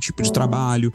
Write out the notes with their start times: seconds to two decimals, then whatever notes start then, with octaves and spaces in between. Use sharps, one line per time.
0.20 B2 F#3 G3 A3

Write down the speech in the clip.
tipo de trabalho.